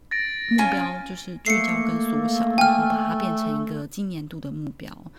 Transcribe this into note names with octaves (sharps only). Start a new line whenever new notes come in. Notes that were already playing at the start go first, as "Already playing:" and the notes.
A6 A#6 D7
C#4 F4 G#5
A3 A#3 C7 C#7
G5 G#5 F6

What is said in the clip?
目标就是聚焦跟缩小，然后把它变成一个今年度的目标，